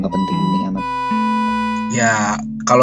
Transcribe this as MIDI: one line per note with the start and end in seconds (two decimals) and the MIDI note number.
0.12 0.65 83
0.77 2.08 71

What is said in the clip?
nggak penting-penting amat Ya kalau